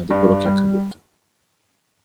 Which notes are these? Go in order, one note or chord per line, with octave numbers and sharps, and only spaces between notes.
G2
G3